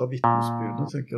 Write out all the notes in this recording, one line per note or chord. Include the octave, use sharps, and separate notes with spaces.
A#2